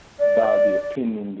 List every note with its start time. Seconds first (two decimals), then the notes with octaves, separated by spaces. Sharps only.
0.19 D5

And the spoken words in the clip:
by the opinions